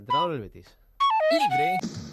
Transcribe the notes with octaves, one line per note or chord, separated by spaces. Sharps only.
B5
C#6
A5
D#5
E5
G#5
F#5